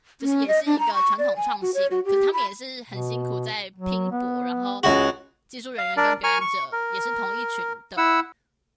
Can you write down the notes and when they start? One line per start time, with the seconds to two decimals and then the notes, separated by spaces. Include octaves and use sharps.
0.21 C#4
0.48 D#5
0.66 D4
0.79 A#5
0.94 C#6
1.19 D5
1.36 G#5
1.62 F#4
1.74 C#5
1.91 F#4
2.05 G4
2.33 B5
2.90 B2
3.76 F#3
4.11 B3
4.83 C#2 F#4 G#4
5.78 F5
5.97 D4 A#4 D5
6.24 A#4 G#5 C#6 F6
6.41 C#6
6.72 A#4
7.97 E4 F#5 E6